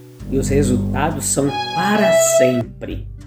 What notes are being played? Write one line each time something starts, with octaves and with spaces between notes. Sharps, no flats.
G1
G#5
E5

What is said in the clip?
e os resultados são para sempre.